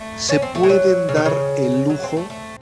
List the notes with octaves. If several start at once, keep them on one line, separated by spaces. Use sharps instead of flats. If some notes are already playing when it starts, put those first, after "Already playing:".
Already playing: A3
C#4
C4
A3
E3
F#3
C#3
D#3
C#3
F#3
C4
A3
A3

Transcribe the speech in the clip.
se pueden dar el lujo